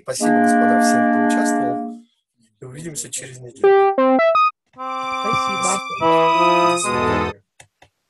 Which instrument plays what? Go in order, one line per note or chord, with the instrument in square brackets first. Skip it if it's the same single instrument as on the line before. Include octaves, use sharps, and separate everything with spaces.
[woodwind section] G#3 A#3 D4
[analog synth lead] G4
C4
E5
D#6
[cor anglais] C4 [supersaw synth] D6
[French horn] E3 [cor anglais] E4 [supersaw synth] D#6
[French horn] F3
[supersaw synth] E2 G#2 A4 [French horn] B2 [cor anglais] G#3